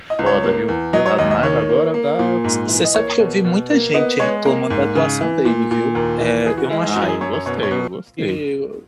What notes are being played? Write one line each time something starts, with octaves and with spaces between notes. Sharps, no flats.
D#5
C#2
C#5
A#3
E2
F#3 D#5
C#5
D#2 D#5
D#5
D#3 C#5
A#3
A#3
A#2
G#2
E3
D#5
A#3 C#5
B2
B2
A#3
B3 D#5
G#3 C#5
A#3 A#4
G#2
C#3
E3
A#2
A#2
D#2 A#4
E3
E3 G#4
F#4
G#3 E4
D#4
F#2 F#4
G#4
F#2 C#5
C#5
B2 C#5
C#5
B2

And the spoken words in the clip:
foda, viu? A Marvel agora tá. Você sabe que eu vi muita gente reclamando da atuação dele, viu? É, eu não achei. Ah, eu gostei, eu gostei.